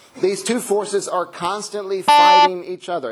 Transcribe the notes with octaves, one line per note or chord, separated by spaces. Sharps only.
D4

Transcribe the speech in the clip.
These two forces are constantly fighting each other.